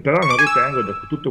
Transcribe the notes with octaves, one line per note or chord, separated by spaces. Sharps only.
C#6
D6
G#5
E6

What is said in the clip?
però non ritengo, da tutto